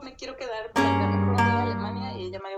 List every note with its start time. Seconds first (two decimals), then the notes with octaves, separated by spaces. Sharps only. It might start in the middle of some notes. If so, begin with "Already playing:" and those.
0.76 G2 A#3 C#4 G#4
1.38 A#3